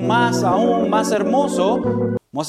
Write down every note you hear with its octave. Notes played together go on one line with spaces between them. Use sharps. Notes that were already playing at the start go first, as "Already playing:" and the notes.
Already playing: B2 F#3 B3 E4
D5
F#3 A#3 C#4 D4 C#5
F#3 A#3 C#4 D4 C#5
B4
C4 C5
C5
A2 F#3 A#3 B3 B4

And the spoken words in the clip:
más, aún más hermoso, más